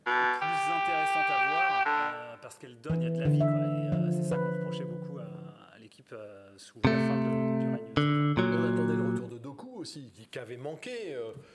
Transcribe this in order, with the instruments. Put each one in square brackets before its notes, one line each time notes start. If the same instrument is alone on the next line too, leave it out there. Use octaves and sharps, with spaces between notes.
[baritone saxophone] B2
G4
D3
[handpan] E3
D3
E5
F3
B4
[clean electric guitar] C3 A3
D3
A#2 F#3